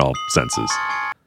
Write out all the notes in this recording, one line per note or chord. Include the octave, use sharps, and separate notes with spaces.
D#6 C7 F#7
G#5 A5 D#6
C6 C#6 F6 G#6 A6 C#7
G#5 C#6 G#6 C7 C#7